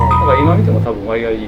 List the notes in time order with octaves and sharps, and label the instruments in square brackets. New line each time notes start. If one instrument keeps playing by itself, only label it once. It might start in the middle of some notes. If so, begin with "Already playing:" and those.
Already playing: [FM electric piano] E2 B2 F#3 A#5 B5
D#6
G#2 E3